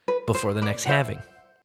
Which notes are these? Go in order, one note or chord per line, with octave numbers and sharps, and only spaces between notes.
B4
C5
B4 D5
F#5
C5 E5